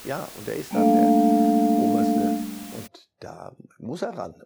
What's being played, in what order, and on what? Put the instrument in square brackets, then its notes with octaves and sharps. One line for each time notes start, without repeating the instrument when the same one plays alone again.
[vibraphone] G3 A3 A#3 D4 A4 F5